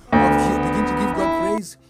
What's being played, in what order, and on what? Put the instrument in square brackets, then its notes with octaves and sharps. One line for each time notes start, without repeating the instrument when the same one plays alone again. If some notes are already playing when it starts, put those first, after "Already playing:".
[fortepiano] D2 [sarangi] B3
[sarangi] E4